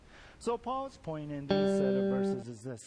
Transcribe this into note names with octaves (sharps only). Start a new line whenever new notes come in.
G3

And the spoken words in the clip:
So Paul's point in these set of verses is this.